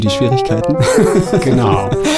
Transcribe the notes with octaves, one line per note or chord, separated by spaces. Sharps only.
C#4
G4
E3
F3
C4
D3
F#3
B3
B2
G3
B3
G3